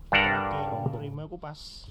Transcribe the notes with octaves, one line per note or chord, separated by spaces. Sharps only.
G2 G3 D4 A4 A#4 F#5